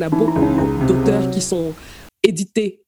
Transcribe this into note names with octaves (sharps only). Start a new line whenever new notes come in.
E3 D#4
E4
C#2
D#4
C#2 E4
C3
F#3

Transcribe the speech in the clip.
a beaucoup d'auteurs qui sont édités